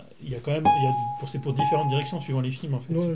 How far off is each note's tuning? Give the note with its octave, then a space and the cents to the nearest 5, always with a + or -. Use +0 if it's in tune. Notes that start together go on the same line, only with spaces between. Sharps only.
G#5 -10
G#5 +20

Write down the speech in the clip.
il y a quand même il y a pour c'est pour différentes directions suivant les films en fait Ouais, c'est ouais.